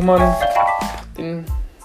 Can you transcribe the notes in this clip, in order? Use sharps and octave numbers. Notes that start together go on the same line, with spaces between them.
C#5 E5 G5 G#5 C#6
D5 F5 G6 G7
D#5 F5 G5 A5 B5 C#6
A5 D6 B6